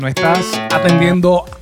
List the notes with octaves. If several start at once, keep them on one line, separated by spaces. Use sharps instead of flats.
F#3
A3
A2
A2
C#3